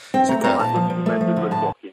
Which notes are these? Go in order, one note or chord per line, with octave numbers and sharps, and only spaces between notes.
C4 G5
A3 A#5
C4 A#5
A#2 A5
F3
F3
A3
F3
D3
A2 A5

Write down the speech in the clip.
Senta, trovandosi in mezzo ai due fuochi.